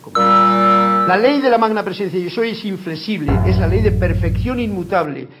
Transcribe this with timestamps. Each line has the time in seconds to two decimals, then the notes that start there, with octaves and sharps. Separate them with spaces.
0.15 A#2 G3 E6
3.28 A1 F#2